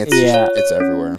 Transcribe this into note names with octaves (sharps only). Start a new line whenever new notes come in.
F4
C#5
C#5
C#4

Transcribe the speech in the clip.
It's Yeah. just, it's everywhere.